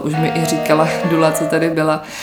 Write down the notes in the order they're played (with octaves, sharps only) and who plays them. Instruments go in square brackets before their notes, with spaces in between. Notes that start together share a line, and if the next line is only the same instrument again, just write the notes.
[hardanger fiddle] A#3 [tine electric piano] F#5
[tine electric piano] F5
E5
D#5
C#5
C5
[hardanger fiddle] D4 [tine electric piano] C#5
[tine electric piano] C#5
D#5
E5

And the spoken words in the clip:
Už mi i říkala Dula, co tady byla,